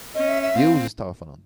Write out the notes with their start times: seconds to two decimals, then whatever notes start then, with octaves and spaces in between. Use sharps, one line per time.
0.15 C#4 D#5
0.29 E5
0.43 E5
0.56 C4 F5